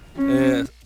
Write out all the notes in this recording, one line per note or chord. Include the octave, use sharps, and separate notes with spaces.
C#4